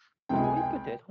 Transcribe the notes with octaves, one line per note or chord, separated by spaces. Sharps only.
C#2 C3 F3 G#3 G5
G#5
G5